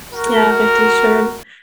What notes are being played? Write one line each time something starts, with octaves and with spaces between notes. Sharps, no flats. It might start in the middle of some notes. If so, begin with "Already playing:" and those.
F#4 A#4